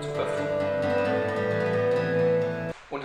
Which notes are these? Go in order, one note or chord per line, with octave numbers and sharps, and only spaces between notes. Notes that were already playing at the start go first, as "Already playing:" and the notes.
Already playing: D3 E4
G2 D4
D3 D4
G2 C4
G2 B3
C4
B3
A2 A3
A2
G3
E3
B3
A3
A2
E3 B3 C4
E3
E3